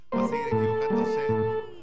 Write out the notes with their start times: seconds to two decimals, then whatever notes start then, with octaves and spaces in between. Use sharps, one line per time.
0.12 G3 A#3 C5
0.32 A#4
0.51 A2 A4
0.90 G3 A#3
1.29 A2